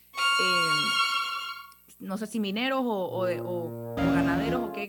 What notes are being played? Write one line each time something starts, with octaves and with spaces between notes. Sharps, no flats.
C#6 F6
A#2
D2 D#3 E3 C#4 D#5 F5
G#3 A3 F4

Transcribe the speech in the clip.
eh, no sé si mineros o, o, ganaderos o qué,